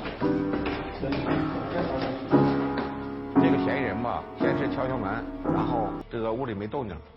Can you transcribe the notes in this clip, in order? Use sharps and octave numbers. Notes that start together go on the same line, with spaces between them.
G2 D#3 G3 B3
G#1 F#2 D#3
C#2 C#3 F3 G#3 B3
F#2 C#3 F#3 A3
F#2 D3 F3 A#3 C#4
G#1 G2 E3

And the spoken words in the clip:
这个嫌疑人吧，先是敲敲门，然后这个屋里没动静，